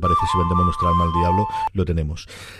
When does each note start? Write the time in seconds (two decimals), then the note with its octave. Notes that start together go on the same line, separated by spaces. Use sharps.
0.04 D6
0.19 A5
0.29 C6
0.53 D6
0.78 D6
0.83 C6
1.14 A5
1.51 A5